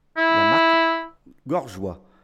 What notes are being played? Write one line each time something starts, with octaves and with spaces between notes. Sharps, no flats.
E4